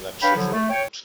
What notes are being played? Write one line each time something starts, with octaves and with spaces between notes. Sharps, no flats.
D4 B4 C#5 F5 G5 B5
D3 F3 F#3 E4
A3
C#5 G5